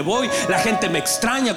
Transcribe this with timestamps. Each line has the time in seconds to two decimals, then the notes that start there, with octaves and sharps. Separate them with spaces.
0.15 C#5
0.28 C#5
0.41 D#5
0.54 F#5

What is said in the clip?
voy, la gente me extraña